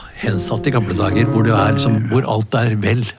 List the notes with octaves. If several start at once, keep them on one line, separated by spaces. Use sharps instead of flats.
G3
F3
D#3
C#3
C#3
C#3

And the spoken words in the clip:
hensatt i gamle dager, hvor, det er liksom, hvor alt er vel.